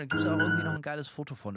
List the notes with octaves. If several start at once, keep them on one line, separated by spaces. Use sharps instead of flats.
G#2 E3 F6
F#6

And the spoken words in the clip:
Da gibt es auch irgendwie noch ein geiles Foto von.